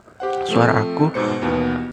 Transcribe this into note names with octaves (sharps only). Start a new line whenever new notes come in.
G4 C5 F#5
F3 A3 C4
G#2 B2 C5 C#7
D#2 B2 E3 B3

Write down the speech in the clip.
suara aku